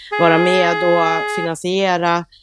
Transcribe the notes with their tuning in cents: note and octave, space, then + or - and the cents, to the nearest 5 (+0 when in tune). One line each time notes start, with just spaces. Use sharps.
G#4 +15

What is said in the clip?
vara med och finansiera